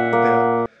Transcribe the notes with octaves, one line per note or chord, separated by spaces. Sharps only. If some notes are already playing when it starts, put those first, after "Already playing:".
Already playing: A#2 E5 F#5
A#3